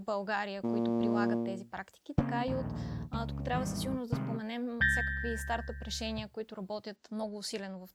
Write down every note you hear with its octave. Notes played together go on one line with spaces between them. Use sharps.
A#2
C#3 A#3 C4
A#1 D#2 A2
C#2
G#1 E2 D#3 G3
C3 D#3 G3 G#3
C#2 G6 A6 A#6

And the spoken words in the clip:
България, които прилагат тези практики, така и от... А, тук трябва със сигурност да споменем всякакви стартъп решения, които работят много усилено в